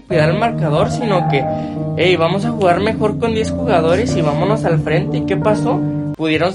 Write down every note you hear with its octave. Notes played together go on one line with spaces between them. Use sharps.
D#2 D#5
D#3
D#3
D#2
D#2 F5
D#3
G#5
D#3 G5
D#2 F5
G2 D#5
D#3
D#3
G2
G2
D#3
D#3
G2
F2
D3
D3
F2
F2 D5
D3
D3
F2
D#2 D5
D3
D3
D#2
D#2
D3
D3
D#2
G2 A#4
D3
D3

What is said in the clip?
cuidar el marcador, sino que hey, vamos a jugar mejor con 10 jugadores y vámonos al frente. ¿Y qué pasó? Pudieron